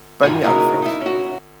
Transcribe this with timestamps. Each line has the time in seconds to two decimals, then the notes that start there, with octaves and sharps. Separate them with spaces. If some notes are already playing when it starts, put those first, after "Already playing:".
0.23 G2 E3 F#3 F4 F#5 G#5
0.43 C#3 F#3 G#3 A#3 D#4 E4
0.82 D#4 E4
1.01 C#4 F#4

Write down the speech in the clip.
bei mir anfängt.